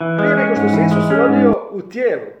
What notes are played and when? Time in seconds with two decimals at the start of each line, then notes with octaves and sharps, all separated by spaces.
0.01 E3
0.18 G#3
0.38 C#4
0.56 G#2
0.73 E3
0.91 G#3
1.10 C#4
1.28 G#2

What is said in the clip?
Prije nego što se Isus rodio u tijelu,